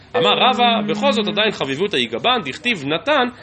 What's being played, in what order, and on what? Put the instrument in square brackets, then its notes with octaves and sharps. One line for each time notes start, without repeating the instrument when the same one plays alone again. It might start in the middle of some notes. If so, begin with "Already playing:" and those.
[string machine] G#3 [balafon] B4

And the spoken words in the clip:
אמר רבא, בכל זאת עדיין חביבות היגבן, דכתיב נתן